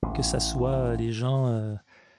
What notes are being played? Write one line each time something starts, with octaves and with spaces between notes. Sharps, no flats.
A1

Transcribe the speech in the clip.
que ce soit euh, les gens euh,